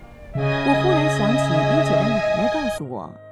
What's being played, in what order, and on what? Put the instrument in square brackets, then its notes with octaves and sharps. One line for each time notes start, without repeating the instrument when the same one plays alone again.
[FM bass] C#3 [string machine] D#5 G#5 D#6 [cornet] E5